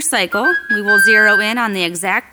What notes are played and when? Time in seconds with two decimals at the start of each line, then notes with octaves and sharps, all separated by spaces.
0.32 F6
0.44 G6
0.50 G#6
0.69 G#6
0.87 G6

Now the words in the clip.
cycle, we will zero in on the exact